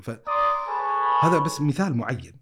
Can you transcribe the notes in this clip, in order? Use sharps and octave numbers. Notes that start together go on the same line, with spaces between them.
D5 A#5 C6 D#6
G#4 A4 B4 C#5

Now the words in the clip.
ف هذا بس مثال معين.